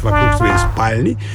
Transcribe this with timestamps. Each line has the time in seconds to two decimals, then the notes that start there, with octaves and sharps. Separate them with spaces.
0.11 D4
0.40 F4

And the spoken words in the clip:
вокруг своей спальни